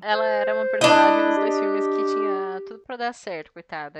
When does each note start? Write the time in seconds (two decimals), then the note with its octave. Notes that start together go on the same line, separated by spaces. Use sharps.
0.12 C5
0.81 D4 E4 D#5
1.37 G4